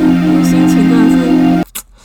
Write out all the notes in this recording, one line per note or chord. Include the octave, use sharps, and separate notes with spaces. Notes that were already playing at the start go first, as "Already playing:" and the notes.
Already playing: F3 C4 D#4 F5